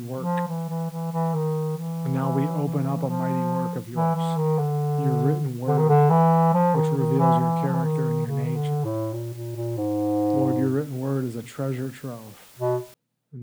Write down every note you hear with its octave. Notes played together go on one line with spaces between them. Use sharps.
F3
E3
E3
E3
E3
D#3
E3
E3
E3
F3
E3
E3
D#3
D3
D3
D#3
D3
E3
F3
D#3
D#3
E3
E3
F3
E3
D#3
C#3
D#3
D3
A2
A#2
A#2
A#2
G#2
B2